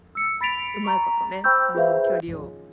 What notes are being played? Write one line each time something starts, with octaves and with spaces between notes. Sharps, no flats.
E6 C#7
B5 A6 B6 D7 F7
A#5 C#6
C5 G5 B5 C#6 E6 G6
F4 G#4 B4 C5 E5 F5